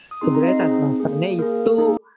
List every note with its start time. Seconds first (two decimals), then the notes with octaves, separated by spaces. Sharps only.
0.11 D#6
0.21 C4 D#4 G#4 C6
0.35 A#5
0.43 F5
0.48 D#5
0.61 C4 D#4 G#4 C5
1.00 A#3 G#4
1.39 A#3 G#4 A#4
1.78 A#3 D#4 G#4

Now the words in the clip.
sebenarnya Taskmasternya itu